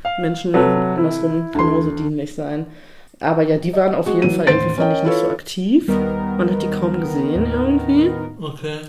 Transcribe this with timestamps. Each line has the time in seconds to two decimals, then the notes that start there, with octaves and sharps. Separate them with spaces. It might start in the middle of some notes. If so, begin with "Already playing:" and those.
0.05 F5
0.54 C3 F#3 A4 B4
0.97 E4
1.54 D2 C6
3.73 D#5
4.06 G#3 F#4
4.22 E3 F#3 D#7
4.47 A1 D#2 C5 C6 A6 D7
4.78 C#4 A#4 D#5 G5
5.05 E4 F4 A4 B4 C#5
5.88 D#2 D#3 G3 B3 A#4
7.35 D#2 A2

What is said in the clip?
Menschen andersrum genauso dienlich sein. Aber ja, die waren auf jeden Fall irgendwie, fand ich, nicht so aktiv. Man hat die kaum gesehen irgendwie. Okay.